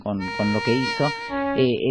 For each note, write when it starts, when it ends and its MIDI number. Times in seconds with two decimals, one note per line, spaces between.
0.19 1.41 70
1.30 1.62 61